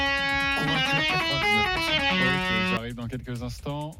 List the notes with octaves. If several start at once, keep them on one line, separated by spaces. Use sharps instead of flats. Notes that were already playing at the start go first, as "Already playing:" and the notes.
Already playing: C#4
C#4
C4
C#4
D#4
F#4
E4
G#4
F#4
E4
D#4
C#4
F#3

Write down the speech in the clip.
Convaincu à 99%. Ok, j'arrive dans quelques instants.